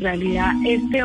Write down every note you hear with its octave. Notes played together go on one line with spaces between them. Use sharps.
D#4
A#3
B3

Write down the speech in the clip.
realidad este